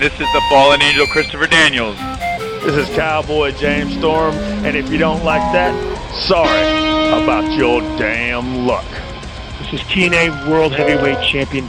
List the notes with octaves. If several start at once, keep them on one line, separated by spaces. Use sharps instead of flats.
A#5
C7 D7
C4
F5
A4
G#4
F#3
A#3
F#3 A3 C#4
G#3 D5 C6 F#6
C4
F3 F#3
B3 D#5 G#5 B5
F#4 G#4 D#5 D#6 F#6
D#4 D#5
F5
B3 A4 C5 D5 F5 F#5